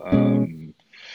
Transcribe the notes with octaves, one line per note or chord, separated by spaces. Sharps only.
B2 G#3 C#4